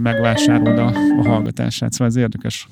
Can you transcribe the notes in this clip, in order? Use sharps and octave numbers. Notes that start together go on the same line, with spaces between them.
C#5
D5
D4 D#5
B3
G3 D5
G3
D4
B3
G3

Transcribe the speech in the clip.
megvásárolod a, a hallgatását, szóval ez érdekes.